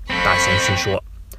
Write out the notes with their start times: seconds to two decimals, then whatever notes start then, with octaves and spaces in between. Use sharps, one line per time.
0.10 C4 A4 B5 C#6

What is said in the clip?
大贤心说